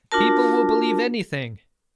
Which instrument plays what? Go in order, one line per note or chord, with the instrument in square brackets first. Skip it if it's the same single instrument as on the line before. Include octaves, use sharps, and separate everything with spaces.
[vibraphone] D4 F4 F#4 A#4 A5